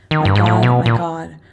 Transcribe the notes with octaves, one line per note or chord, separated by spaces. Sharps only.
D#3
G2
G#2
A2
B2
A#2